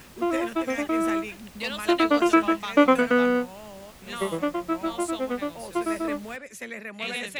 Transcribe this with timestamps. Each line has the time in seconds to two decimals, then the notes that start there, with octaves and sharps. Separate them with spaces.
0.22 F4
0.31 E4
0.40 F4
0.56 E4
0.68 C4
0.78 D4
0.89 E4
1.88 F4
2.00 E4
2.11 D4
2.22 F4
2.33 E4
2.48 E4
2.77 D4
2.88 C4
2.98 B3
3.10 B3
4.21 G3
4.32 E3
4.42 D4
4.54 F4
4.69 E4
4.83 E4
4.98 F4
5.09 E4
5.20 C4
5.30 B3
5.42 D4
5.75 F4
5.86 E4
6.00 E4
6.08 D4